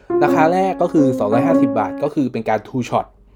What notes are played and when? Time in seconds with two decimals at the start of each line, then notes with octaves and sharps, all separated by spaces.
0.10 F4
0.27 C#4
0.97 C4
1.32 C#4
1.50 C#4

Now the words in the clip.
ราคาแรกก็คือ 250 บาท ก็คือเป็นการ Two Shot